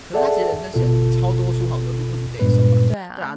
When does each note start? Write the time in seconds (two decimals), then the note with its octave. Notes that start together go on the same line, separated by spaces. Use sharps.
0.14 G#4 A4 D5 E5 F#5 A5
0.74 G1 B2 F4 A4
2.39 G2 A#2 G#3 B3 B4